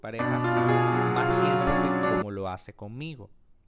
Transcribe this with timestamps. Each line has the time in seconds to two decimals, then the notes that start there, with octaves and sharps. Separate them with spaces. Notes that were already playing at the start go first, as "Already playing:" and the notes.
0.19 B2 D4
0.44 F4
0.56 B2
0.69 G#4
0.92 F#3 F#4
1.17 F4
1.30 F#3
1.42 F4
1.61 C#4
1.67 F#3 D4
2.03 F#3 D4